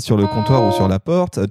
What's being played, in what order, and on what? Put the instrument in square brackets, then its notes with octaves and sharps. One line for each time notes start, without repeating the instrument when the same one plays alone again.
[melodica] D#4
[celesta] F4 C#5 F5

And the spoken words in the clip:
sur le comptoir ou sur la porte.